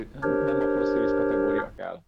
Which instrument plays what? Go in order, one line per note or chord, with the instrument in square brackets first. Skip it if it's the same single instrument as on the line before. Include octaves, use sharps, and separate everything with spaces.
[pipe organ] D4 G4 A#4 C5 C#5